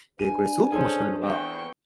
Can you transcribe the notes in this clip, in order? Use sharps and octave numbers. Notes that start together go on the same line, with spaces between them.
D4 B4 G#5 D#7
C#4 G#4 A4 C5
E2 G5 C#6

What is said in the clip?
で、これすごく面白いのが、